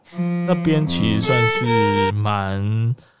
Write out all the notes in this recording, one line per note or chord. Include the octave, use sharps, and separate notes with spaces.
F3
F2
A4
A#4